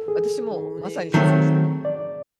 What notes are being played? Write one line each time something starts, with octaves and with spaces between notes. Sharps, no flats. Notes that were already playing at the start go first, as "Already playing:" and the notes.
Already playing: A4
G#4
D#3 F#3 A3 C4
D5